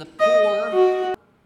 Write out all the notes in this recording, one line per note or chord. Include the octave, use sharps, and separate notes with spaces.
D#5
F#4